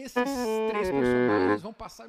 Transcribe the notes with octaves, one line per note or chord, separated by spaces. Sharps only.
B3
C#4
B3
A3
G#3
F#3
C#3
B2
G#2
F#2
G#2